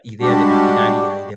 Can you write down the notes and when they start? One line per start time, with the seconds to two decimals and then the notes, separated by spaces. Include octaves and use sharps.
0.21 G3 G#3 D4 F#4 G4